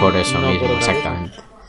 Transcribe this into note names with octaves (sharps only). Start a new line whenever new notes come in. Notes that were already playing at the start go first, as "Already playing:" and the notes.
Already playing: D4
D4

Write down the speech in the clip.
por eso no mismo, por otra cosa. exactamente.